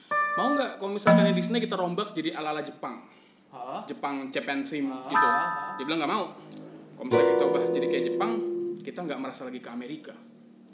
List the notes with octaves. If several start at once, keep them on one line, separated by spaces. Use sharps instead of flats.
D5
F3 A3 A#3 D#5 B5
A5 B5 D#6 E6 G6 A6
F4 F#4 A#4 B4 D5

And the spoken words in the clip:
mau nggak kalau misalkan Disney kita rombak jadi ala-ala Jepang? Hah? Jepang Japan theme gitu. ah, ah. dia bilang nggak mau. Kalau misalnya kita ubah jadi kayak Jepang kita nggak merasa lagi ke Amerika